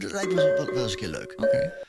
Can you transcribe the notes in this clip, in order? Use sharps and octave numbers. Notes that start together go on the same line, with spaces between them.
F#4
C#5
F#4
C#5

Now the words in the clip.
Dat lijkt me wel, wel eens een keer leuk. Oké.